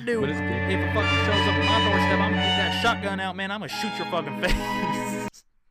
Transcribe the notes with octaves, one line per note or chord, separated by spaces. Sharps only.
F#2 D3 F#3 D4
D6 F6
B5 D#6
B5 D#6
G#5 B5
F#5 A#5
B2 G#3 D#4 F5 G#5
G#5 B5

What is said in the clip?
do. But it's good. If a fucker shows up to my doorstep, I'm gonna get that shotgun out, man. I'm gonna shoot your fucking face,